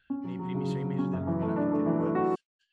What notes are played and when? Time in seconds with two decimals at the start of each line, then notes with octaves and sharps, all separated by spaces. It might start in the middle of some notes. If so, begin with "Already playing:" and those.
0.10 C#4
0.24 F#3
0.39 F#3
0.54 C#3
0.68 F#3
0.83 F#3
0.98 C#4
1.13 F#2
1.27 E3
1.42 A3
1.56 D4
1.72 A3
1.86 E3
2.00 A3
2.15 F#4